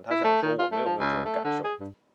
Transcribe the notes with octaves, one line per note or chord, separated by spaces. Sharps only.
E4
A3
D#3
F4
A3
F3
C#2
A3
D3
G#4
G2